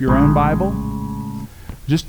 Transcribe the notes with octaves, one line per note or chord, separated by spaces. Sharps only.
A#1 A2 C#3 G#3